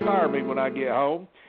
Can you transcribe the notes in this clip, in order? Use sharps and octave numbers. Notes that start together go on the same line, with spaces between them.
G3 A3 F4 G#4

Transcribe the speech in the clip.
fire me when I get home.